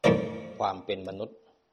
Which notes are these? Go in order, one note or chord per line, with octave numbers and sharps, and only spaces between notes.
F2 A2 D#3 F3 A#3 D5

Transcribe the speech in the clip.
ความเป็นมนุษย์